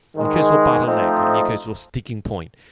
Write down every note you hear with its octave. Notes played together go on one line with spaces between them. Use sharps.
G#2 D#3 G#3
F3 A3 C4 D#4